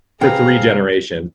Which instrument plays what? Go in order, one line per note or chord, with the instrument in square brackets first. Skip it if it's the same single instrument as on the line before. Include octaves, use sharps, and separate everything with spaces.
[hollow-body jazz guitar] C3 C4 B4 [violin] G#4 A#5 [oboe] F5 [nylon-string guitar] G5